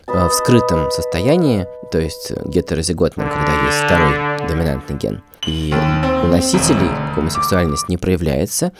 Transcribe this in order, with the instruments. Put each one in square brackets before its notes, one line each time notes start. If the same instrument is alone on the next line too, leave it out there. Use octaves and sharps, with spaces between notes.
[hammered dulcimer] B4 D#5 A5
[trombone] D3
[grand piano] F#7
D#2
C4
E1
D2
D6